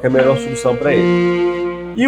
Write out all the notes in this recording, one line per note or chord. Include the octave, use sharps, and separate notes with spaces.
A#3
F3